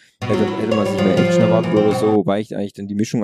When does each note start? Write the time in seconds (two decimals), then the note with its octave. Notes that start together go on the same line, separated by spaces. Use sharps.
0.22 B2
0.33 F#3
0.48 E4
0.71 C#5
0.86 G3
0.98 F3
1.17 F3
1.41 A#2
1.64 E3
1.76 C4
1.91 B2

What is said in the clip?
hätte, hätte man sich mehr Action erwartet oder so, weil ich eigentlich dann die Mischung